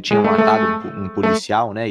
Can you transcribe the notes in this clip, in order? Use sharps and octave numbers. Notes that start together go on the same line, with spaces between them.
G#3
A3
A3
A3